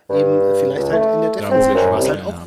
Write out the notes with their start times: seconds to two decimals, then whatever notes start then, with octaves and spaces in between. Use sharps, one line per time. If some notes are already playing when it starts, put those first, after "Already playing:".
0.10 G2
0.76 C#2
0.92 A3
1.51 C4
1.74 F#2
1.96 C2